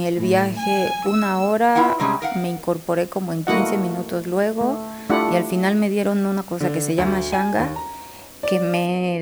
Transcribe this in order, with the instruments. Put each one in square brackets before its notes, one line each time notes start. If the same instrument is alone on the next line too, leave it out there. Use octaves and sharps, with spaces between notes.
[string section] A2
G#5
E6
[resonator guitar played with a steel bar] E4 F4 B4 F#5 G5
C3 G3 G#3 C#4 G#4
A#4 F5 F#5
[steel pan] A3 A#3 E4 F#4 D#5 F#5
A3
A3 D4 E4 F4 G4 F#5
[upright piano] D3
D2
G#5
D#2
A#5
D5